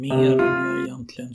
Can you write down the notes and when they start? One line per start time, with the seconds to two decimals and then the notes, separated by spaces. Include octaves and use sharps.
0.10 C3
0.39 F4